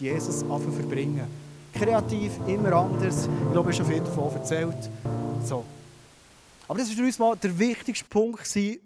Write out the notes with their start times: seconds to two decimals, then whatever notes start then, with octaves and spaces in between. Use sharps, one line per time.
0.10 A#2 D3
1.75 G2 A#2
1.90 A#2
1.99 F2 A2
2.22 F2 A2
2.39 A2 C3
2.58 C3 D#3
2.75 A#2 D3
2.93 A#2 D3
3.17 G2 A#2
3.29 D3
3.40 A2 C3
3.64 A#2 D3
3.81 C3 D#3
3.98 D3 F3
4.16 A2 C3
5.05 A#2 D3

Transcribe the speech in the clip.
Jesus verbringen. Kreativ, immer anders. Ich glaube, ich habe schon viel davon erzählt. So. Aber das war für uns mal der wichtigste Punkt